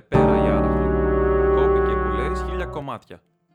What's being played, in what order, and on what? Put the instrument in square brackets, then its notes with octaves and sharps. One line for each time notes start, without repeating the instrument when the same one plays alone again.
[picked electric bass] B1 D3 A3 [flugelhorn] F#3 [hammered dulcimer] G3 C#4 D#4 [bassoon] G4